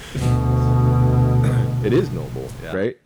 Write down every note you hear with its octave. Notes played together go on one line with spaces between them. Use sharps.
D2 B2